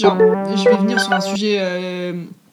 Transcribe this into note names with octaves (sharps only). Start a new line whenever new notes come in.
F#3 G4
A4
G3
G3 B4
G5
F#5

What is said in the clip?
Genre, je vais venir sur un sujet euh,